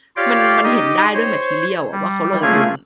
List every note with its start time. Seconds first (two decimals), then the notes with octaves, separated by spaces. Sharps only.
0.16 F4 G4 C#5 D5 F5 G5
0.64 D#4 G4 D#5
1.14 C5 C#5
1.92 G3
2.42 A3 A#3 C#4 F4 G#4 G#6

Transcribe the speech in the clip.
มันมันเห็นได้ด้วย material ว่าเขาลงทุน